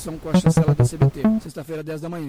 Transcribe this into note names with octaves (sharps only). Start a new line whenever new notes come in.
F#3
E3
E3
D3
B2
C#3
A3